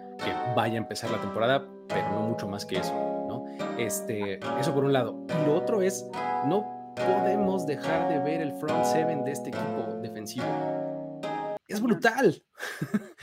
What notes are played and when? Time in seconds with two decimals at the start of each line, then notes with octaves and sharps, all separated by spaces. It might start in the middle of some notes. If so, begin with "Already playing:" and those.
Already playing: G3 B3
0.19 C4 D#4 F#4 A4
1.05 G3 C4 E4
1.90 A2 E3 G#3
2.74 F3 G#3 C#4
3.59 G3 A#3 D#4
4.42 A#2 G3 A#3 C#4
5.29 B2 G3 B3 D#4
6.13 B3 E4 G#4
6.97 B2 G#3 C#4 F#4 A#4
7.83 F#3 A#3 C#4
8.68 B2 G#3 B3
9.53 A2 F3 A3
10.38 D#3 F#3 A#3 C#4 F#4
11.23 C4 D#4 G#4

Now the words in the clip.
que vaya a empezar la temporada, pero no mucho más que eso, ¿no? Este, eso por un lado. Y lo otro es, no podemos dejar de ver el front seven de este equipo defensivo. es brutal.